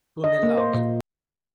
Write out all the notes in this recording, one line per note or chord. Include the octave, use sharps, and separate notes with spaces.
D#5
A#3
C5
A#2